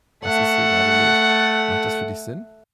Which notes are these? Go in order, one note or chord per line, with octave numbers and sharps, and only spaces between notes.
A3 F#5